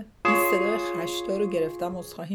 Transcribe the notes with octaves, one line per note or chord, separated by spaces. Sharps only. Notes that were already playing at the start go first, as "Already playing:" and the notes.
F4 G#4 C#5 C6 D#6 C7 E7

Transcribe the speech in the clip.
این صدای خشدار رو گرفتم عذرخواهی